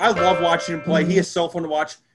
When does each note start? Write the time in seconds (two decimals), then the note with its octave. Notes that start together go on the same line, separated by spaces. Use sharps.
0.16 C5 D5 E6
0.87 F3 G#3